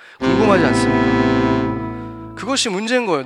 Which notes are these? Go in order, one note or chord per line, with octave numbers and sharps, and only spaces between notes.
A1 C3 B3 E4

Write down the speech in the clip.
궁금하지 않습니까? 그것이 문제인 거예요.